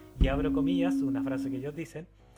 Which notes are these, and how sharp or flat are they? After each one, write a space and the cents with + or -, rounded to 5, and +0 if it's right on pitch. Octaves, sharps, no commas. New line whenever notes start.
C#4 -25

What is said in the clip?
Y abro comillas, una frase que ellos dicen,